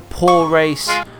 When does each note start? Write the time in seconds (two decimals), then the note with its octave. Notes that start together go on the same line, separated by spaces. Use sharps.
0.28 C#6
0.88 G#3 F4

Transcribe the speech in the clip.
poor race